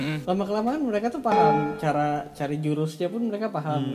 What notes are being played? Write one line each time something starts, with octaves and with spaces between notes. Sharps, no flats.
G#3 A4 A#4 G#5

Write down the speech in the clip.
Lama kelamaan mereka tuh paham cara cari jurusnya pun mereka paham.